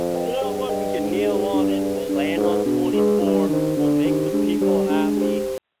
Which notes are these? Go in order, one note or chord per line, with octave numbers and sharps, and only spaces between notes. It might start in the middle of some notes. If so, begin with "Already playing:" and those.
Already playing: F2
B4 D#5 G5
G2 G#4
G2 B4 D#5 G5
G#2 D4
G#4 B4
G2 D4
G#4 B4
G2 D4
G#2 G#4 B4
B2 D4
G#3 G#4 B4
G3 D4
D#3 G4 C5
D3 D4
D#3 G4 C5
G#3 D4
G3 G4 C5
G#3 D4
G4 C5